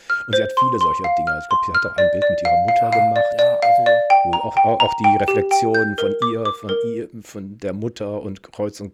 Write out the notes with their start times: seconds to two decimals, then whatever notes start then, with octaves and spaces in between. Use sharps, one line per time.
0.10 F6
0.33 C5
0.57 C6
0.81 C6
1.04 F5
1.27 F6
1.51 C6
1.75 F6
1.98 D5
2.22 D5
2.45 F5
2.68 F5
2.93 F5
3.16 D5
3.39 D5
3.62 F5
3.86 D5
4.10 G5
4.33 A#5
4.57 G5
4.80 A#5
5.04 G5
5.28 G4
5.51 G5
5.74 G6
5.98 A#4
6.22 D6
6.45 D6
6.69 A#4